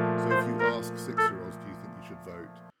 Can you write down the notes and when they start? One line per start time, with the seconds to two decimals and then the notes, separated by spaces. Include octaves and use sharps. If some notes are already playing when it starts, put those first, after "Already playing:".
Already playing: A#2 F3 A3
0.30 C5
0.60 A#4
1.17 A4